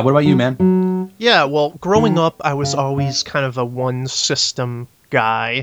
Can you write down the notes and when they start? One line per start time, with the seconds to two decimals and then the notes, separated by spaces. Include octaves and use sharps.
0.25 F#3
0.60 F#3
1.95 D#3
2.63 C#3
2.97 C#3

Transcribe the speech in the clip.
What about you, man? Yeah, well, growing up, I was always kind of a one system guy.